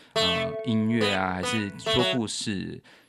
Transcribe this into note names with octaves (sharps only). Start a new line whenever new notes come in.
A3
B3
B3
A3
F#3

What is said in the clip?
呃音乐啊，还是说故事，